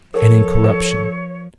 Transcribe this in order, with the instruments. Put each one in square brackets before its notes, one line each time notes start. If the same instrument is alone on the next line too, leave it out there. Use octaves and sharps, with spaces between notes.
[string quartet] F3 [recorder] A4 [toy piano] A#4 [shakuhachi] C#5
[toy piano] B4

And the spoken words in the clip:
and in corruption.